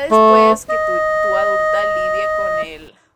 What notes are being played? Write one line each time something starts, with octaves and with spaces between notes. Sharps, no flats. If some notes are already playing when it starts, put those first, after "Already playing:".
A3
D#5